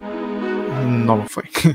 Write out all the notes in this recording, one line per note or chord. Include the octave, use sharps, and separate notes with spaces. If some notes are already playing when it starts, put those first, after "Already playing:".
Already playing: G#3 B3 D#4
E4
F#4
E5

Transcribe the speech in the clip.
no lo fue.